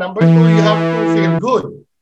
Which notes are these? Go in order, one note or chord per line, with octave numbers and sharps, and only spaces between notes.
E3